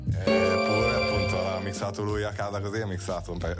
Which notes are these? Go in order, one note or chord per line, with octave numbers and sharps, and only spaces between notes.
A3 G4 C5 C#5 F5 D7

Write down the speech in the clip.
Eppure appunto l'ha mixato lui a casa così, ha mixato